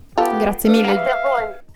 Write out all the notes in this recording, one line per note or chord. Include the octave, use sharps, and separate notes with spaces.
B3 F4 G4 A4
D4 B4 F5
G#4 E5